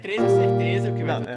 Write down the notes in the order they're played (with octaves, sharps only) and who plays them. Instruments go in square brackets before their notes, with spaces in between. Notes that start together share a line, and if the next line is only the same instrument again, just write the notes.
[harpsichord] A#2 G3